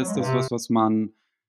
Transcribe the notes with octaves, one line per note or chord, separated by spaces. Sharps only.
F#3
G#3
G2
C3